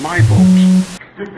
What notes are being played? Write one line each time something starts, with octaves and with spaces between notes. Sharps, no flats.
A2
G#2
F#3